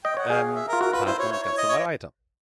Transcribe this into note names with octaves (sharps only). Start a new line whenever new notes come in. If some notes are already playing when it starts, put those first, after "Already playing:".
D#5 G5
C#5 F#5
G#4 F5
E5
A#4
F4
F#4 A#4
F4 B4
E4 C5
C#5
C#5
C#5
D#5
C#5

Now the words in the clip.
ähm, plant man ganz normal weiter.